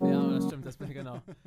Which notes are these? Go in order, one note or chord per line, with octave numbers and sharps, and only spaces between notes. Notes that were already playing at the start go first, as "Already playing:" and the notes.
Already playing: C#3 F#3 G#3 A#3 C#4 A#4